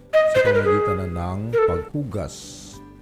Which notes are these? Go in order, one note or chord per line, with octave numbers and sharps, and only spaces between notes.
D#5
C5
B4
A#4
G#4
A#4
A4